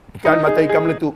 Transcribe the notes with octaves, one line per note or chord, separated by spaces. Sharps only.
D#4
G#4
G#4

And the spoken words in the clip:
ikan, mata ikan meletup.